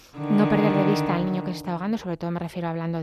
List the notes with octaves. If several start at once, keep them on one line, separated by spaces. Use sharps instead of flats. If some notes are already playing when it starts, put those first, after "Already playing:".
D3 D#3